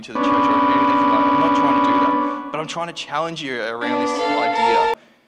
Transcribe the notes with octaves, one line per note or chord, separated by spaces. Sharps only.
B3 C#4 D4
B3 D4
A4 F5
A#4 A5